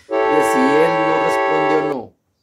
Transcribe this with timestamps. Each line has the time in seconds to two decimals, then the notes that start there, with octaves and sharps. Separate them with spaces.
0.11 E4 G4 A4 C#5